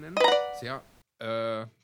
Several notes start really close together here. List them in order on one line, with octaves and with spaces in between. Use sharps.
D#5 B4 A#5 F#5 D5